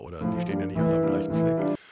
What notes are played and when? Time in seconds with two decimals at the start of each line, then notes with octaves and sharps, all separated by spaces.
0.21 A2 F3
0.48 G3 A#3 D4
0.75 A2 E3
1.03 G3 A#3 D4
1.30 A2 E3
1.57 G3 D4 F4